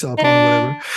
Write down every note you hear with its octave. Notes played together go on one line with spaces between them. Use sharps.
D#4
D4